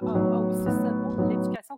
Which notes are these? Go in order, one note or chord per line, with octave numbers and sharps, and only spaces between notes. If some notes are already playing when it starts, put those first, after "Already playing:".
Already playing: A2 F#3 B3 D#4 F#4
A2 F#3 B3 D#4 F#4
A2 F#3 B3 D#4 F#4
A2 F#3 B3 D#4 F#4